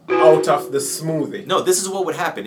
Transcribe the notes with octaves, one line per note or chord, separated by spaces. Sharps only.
E4 F#4 B4 G#5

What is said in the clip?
out of the smoothie. No, this is what would happen.